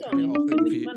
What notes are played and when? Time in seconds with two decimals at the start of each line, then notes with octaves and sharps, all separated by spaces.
0.12 C#4
0.35 D4
0.52 D#4
0.58 E4